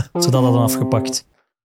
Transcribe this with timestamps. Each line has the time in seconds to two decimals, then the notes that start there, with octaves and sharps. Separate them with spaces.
0.15 F3
0.34 C3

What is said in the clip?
zodat dat dan afgepakt.